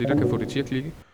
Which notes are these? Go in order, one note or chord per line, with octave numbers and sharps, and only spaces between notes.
C#3
D3
G#2
B2